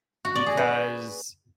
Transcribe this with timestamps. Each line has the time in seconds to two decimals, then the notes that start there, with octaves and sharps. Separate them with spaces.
0.25 F#4
0.35 D5
0.46 G#4
0.57 B4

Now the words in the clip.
because